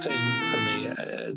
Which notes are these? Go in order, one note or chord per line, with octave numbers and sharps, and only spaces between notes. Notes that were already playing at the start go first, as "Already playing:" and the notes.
Already playing: E3 F4
A#3 A#4
C3
E3 A4
E3
C3